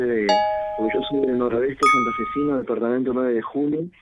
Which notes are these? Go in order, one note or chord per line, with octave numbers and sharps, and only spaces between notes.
D#5 G#5
D#6 C#7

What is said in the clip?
de, porque yo soy del noroeste santafesino, departamento 9 de julio.